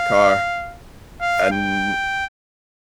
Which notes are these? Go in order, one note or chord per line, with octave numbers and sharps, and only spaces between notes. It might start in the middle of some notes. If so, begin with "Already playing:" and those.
Already playing: F5
F5
G5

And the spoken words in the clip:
car, and